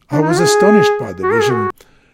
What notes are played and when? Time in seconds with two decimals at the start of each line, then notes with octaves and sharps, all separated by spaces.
0.12 D4
0.22 D#4
0.30 F4
0.40 G#4
1.23 F#4
1.32 A#4
1.41 G#4
1.51 F#4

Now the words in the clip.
I was astonished by the vision,